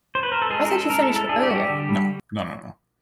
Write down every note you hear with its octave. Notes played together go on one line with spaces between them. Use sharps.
C5
B4
A#4
A4
G#3 G#4
A#4
C#4 A4
G#3 A#4
A4
E4
A4
D4 G#4
G4
G3 F#4
G4
D3
G3